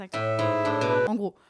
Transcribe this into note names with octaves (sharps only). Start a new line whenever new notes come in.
A2 E5
G#2 E4
A2 D4
B2
B4